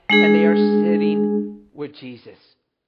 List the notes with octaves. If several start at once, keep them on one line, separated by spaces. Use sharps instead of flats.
G#3 D4 G#4